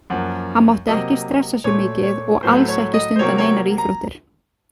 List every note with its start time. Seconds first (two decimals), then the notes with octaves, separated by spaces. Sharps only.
0.10 F#2 F3 A#3 F#5
0.87 C3 F#3 A#3 D#5
1.64 A#2 A3 C#5
2.03 C#5
2.43 A2 F#3 A3 C5
2.68 C#5
2.94 D#5
3.16 C5
3.19 C3 F#3 A#3 C#5
3.38 C#5
3.78 A#5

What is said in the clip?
Hann mátti ekki stressa sig mikið og alls ekki stunda neinar íþróttir.